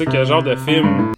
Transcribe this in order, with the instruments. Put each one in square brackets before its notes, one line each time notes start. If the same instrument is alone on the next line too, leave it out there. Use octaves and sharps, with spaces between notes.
[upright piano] C3
D3
G2
A2